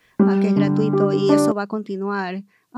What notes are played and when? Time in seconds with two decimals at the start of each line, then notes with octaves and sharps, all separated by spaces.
0.19 G3
0.56 D3
0.93 G4
1.29 D4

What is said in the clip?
ah, que es gratuito, y eso va a continuar.